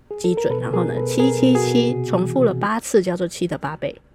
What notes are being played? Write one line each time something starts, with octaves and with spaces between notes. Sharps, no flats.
G#4
A4
A#4
B2 A4 B4
B2 G#4 A#4
B2 A4 B4
B2 G#4 A#4
B2
F#4 G#4
B2
C3
E3
C3